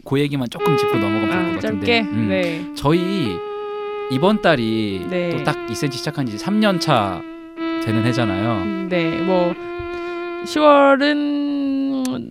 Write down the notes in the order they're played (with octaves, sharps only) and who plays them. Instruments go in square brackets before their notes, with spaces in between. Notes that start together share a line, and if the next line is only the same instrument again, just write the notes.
[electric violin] G#4
E4
D4
E4
G#4
F4
E4
E4
E4
E4
F4